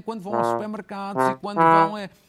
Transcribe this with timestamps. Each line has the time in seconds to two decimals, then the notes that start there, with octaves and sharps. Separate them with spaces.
0.31 A#2
1.16 C3
1.57 E3